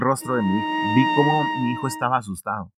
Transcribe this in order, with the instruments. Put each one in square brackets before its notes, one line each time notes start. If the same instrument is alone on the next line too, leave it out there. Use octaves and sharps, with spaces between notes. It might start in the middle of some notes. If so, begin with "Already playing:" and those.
[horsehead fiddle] D#4 A#5